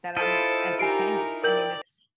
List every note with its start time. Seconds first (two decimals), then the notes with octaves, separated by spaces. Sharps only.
0.17 E4 F4 A4 C5 D#5
0.79 D#4 G4 A#4 G#5 C7 D7
1.44 A#4 D5 G5 G6 F#7